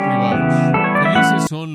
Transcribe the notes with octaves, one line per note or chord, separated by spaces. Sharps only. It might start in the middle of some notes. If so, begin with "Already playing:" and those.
Already playing: D3 G3 C#4 G4
C#3 E3 B3
E3 G3 B3 A4
C#5
D5
E5
E3 A3 C#4 F#5